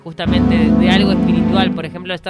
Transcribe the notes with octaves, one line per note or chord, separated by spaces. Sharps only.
C#2 G2 F3 A3 B3